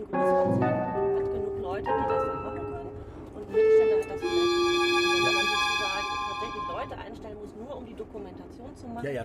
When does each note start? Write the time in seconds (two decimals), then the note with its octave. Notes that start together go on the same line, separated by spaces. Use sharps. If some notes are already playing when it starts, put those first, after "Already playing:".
0.13 F#3 C4 C#5 G#5
0.45 G#2 B2 E3
0.62 D#5 F#5 A5
0.95 G4
1.86 A4 C5 G#5 A#5
2.08 G#4 E6
3.50 A4
4.22 F4 G#5 D6
5.54 C6